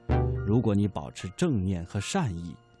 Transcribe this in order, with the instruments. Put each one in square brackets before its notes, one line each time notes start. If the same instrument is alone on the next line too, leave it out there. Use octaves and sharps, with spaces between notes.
[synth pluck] D2 B2 G4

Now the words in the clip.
如果你保持正念和善意，